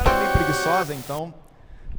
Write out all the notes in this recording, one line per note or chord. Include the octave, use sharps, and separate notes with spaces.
E3 G3 C4 F#4 G4 C#5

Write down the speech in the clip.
era meio preguiçosa, então